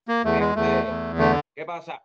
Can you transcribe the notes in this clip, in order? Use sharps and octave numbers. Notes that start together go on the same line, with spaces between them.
A#3
E2 A3
G#3
E2 A3
E2
D3 A3